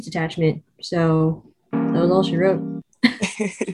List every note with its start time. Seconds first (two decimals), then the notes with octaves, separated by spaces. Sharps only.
1.73 E3 G3 A#3 C#4 A#4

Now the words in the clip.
detachment. So that was all she wrote.